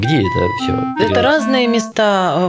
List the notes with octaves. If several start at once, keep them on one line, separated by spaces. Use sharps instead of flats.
G5
B5
C4
D#4
D#5
A3
A3